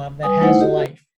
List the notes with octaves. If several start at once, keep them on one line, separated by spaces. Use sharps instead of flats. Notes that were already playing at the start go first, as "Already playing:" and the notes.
G3 B4 G#5 D#6
A3 D#4 E4 C5 F#5
F#4 G4 A4 D#5